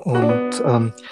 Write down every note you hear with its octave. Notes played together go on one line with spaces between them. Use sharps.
F#4
D4
B3